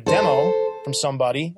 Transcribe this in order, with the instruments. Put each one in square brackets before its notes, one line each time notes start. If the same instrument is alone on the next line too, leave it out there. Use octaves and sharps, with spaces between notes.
[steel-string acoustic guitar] A4 C5